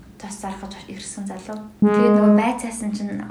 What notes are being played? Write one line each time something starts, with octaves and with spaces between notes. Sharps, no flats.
G#3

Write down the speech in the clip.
тос зархаж ирсэн залуу. Тэгээд нөгөө байцаасан чинь